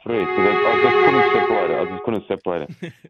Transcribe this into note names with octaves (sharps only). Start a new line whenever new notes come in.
F#4 G#4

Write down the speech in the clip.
three because I, I just couldn't separate it. I just couldn't separate it.